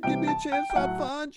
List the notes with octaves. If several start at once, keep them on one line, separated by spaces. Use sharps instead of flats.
C2 C3 E3 G3 G5
A5
G5
G5
A2 F#3 A3 F#5